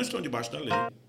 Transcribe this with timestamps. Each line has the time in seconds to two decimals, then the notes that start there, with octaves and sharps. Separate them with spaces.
0.70 A#3 A#4 C5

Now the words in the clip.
estão debaixo da lei,